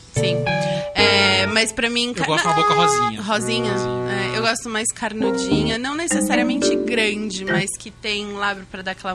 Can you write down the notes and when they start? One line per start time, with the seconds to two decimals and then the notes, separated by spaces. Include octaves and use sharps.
0.16 B2 D3 A#3 A4 D5
0.46 D3 E3 F#3 D5 G5 G#5
0.98 G2 A3 C4 G#4 A#4
2.44 G#4
3.35 B2
5.21 C4 A#4
5.51 D#2
6.11 G3 G#3 D#4 C5
6.33 A#3 B3 D#4 D5
6.62 D4 F4 G4 A4 D5
7.47 D#3 E3 G#3 F4 C5 A#6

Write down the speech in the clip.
Sim. É, mas pra mim. Eu gosto de uma boca rosinha. Rosinha? Rosinha. É, eu gosto mais carnudinha, não necessariamente grande, mas que tem lábio pra dar aquela